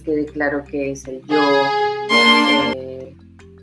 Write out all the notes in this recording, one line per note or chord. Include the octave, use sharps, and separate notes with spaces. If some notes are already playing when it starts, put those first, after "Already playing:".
G#4
A#3 D4 C6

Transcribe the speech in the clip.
quede claro qué es el yo, eh,